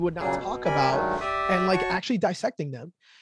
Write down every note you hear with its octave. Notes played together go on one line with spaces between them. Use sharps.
A#2 C#3 F#3 G3 G#4
B2
C3 G3 A#4 G#5 B5
G2 D#3 F#3 G#3 A3
G4 D5 E5 D#6
F#4 C#5 A5 C#6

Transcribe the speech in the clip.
would not talk about and like actually dissecting them